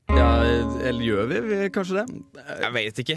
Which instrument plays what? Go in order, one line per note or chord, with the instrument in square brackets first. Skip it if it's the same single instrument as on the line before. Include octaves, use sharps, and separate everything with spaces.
[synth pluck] D2 [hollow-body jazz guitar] G#3 C#4